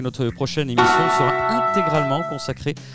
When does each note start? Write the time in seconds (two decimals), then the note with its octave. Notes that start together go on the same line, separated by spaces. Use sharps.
0.78 F#4 E5 A5 C#6 F6